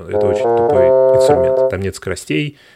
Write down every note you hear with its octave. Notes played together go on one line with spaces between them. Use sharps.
G#2
C3
A#2
D3
C3
D3
C3
C3